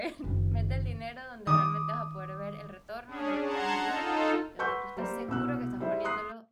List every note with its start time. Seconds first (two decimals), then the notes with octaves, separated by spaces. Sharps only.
0.24 F#1 D#3
1.47 D#3 D6 D#6
3.07 C#4 D4 G#4
3.41 F#5 A5 A#5 C6 G#6
3.82 D#4 F4 A4
4.59 B4 F#5 C6 C#6 E6 G6
4.97 G3 A#3 C5
5.28 C2 B2 E6 F#6
5.80 G3 E4 C5
6.05 C6 D#6 F#6 C7